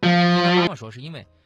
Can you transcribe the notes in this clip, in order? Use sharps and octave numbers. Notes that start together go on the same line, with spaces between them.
F3